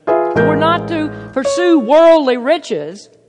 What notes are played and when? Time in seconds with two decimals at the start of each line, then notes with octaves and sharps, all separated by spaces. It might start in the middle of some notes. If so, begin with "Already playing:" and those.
0.07 F4 G#4 B4 E5
0.35 A1 G#3 A#4 G6
1.45 C#5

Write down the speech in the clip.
So we're not to pursue worldly riches